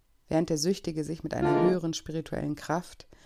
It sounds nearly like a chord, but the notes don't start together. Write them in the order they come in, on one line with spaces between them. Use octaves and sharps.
F4 D3 E3 G#3 A#3